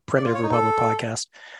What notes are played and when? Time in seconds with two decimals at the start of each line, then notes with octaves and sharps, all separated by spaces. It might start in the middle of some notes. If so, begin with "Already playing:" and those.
0.17 D5
0.25 F4
0.34 C#5
0.43 D#4
0.52 A4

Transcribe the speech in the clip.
Primitive Republic Podcast.